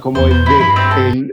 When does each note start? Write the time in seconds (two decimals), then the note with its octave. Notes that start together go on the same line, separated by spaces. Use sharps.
0.15 E2 C5
0.31 C5
0.46 E4
0.61 G2 E4
0.76 C4
0.91 A4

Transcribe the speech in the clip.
como el de